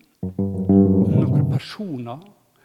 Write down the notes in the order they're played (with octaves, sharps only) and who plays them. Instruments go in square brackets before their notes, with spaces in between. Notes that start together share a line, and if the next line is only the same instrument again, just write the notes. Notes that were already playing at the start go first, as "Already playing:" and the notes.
[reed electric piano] F#2
G2
F#2
G2
F#2
A2
B2
C3
D3